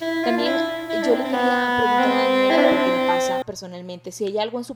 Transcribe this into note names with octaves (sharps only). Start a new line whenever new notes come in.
E4
F4
D4
E4
E4
D4
C4
C4
B3
C4
E4
D4
C4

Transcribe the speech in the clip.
También yo le quería preguntar a Daniela, porque me pasa personalmente, si hay algo en su